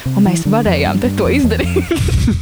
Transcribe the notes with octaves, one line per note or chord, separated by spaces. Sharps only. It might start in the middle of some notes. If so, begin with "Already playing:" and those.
C3
E3
D3
F2
G2
G2
F2
E2
F2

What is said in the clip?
un mēs varējām te to izdarīt.